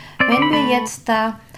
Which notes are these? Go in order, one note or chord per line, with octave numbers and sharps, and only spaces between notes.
C4 D5
D5
D3 B5
A3 B5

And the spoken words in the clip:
Wenn wir jetzt da